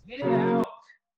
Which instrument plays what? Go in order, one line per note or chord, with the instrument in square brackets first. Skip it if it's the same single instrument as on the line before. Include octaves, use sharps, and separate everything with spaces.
[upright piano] C#3 F#3 A#3